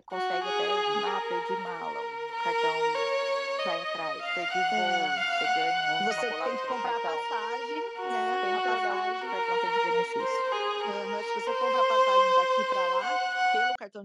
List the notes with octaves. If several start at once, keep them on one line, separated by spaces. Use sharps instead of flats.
F#4
G#4
A#4
A#4
A#4
C#5
D#5
F5
F#5
F5
F#5
D#5
C5
A#4
F#4
F#4
A#4
C5
G#4
A#4
C5
C5
F#5
F#5